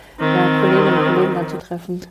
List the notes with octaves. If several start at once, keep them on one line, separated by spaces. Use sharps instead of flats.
D#3 C4